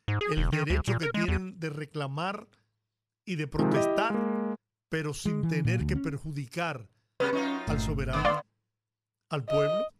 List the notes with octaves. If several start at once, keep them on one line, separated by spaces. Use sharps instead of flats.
G#2
G#4
E1
D#3
D2
A#2
A#4
G#3
E2
C3 D#3 F3 G#3
E4 G4 D#5
G#3 A#3
G#3
E3
A#2
D2
C#4
C3 G3 B3 B4
F#2 C#4 D#4 F4 C#6
G1 A#2 A3
D3 B3 D6
D5 F5 C6
D#5